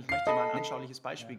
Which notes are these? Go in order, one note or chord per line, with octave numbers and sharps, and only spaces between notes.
F5 C7
A4 D#5 B5